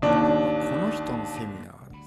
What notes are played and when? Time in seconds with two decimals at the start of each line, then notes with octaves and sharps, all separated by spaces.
0.02 D#2 D4